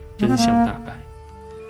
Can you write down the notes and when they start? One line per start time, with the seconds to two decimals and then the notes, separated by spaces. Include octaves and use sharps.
0.19 G#3
0.28 C4
0.37 A#3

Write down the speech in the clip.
真相大白。